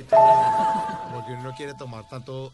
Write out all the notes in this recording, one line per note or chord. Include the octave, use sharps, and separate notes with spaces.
E5 A5